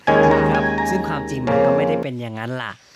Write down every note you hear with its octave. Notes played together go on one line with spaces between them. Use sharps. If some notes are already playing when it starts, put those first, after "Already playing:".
D#2 D#3 G#3 C#4 G#5
A#5
G#5
A#5
F2 C#3 F3 A#3 C#4